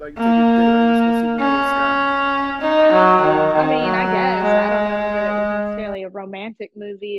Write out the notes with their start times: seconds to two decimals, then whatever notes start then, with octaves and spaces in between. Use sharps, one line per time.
0.18 A#3
1.40 C#4
2.61 D#4
2.92 F#3
3.22 D#3
3.53 D#3
3.83 F#3
4.44 G#3